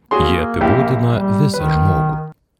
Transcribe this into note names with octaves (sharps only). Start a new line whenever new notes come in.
A#3 F#4 G#4 C6
A#1 E4 G4
G3
D#3 B4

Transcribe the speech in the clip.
Jie apibūdina visą žmogų.